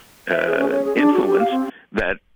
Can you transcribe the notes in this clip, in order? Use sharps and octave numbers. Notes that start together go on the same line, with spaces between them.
E5
G#4
C#4
C#5
G#4
D4
F#4
G4
F5
C4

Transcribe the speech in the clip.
uh, influence. That